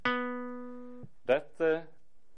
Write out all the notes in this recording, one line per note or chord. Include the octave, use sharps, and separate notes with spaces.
B3